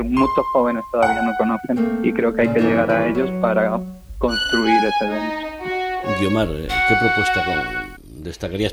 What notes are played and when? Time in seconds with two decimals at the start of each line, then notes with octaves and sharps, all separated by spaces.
0.17 C6
1.03 F#5
1.76 A3 A#3 C4
2.41 A#2 C#3
2.58 F#2 C3 E3 A#3 D#4
2.89 D#3 E3 G3 B4
3.15 F#3
4.28 F#6
4.66 G#5
5.08 D#4
5.60 F#4
6.04 C#5
6.69 F#4 F#5